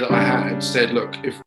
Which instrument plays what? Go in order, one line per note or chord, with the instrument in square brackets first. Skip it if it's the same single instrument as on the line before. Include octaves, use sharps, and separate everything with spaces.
[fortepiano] C#3 G3 D4